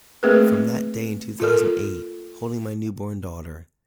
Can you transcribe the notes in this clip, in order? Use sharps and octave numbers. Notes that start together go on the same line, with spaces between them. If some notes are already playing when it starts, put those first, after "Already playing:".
A3 A#3 C4 G#4 A#4 B4
F4 A4 A#4